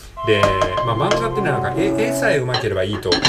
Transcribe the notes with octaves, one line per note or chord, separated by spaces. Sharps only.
E5 C6
C3 F3
G3 G#3 C#4 F#4
C#4 E4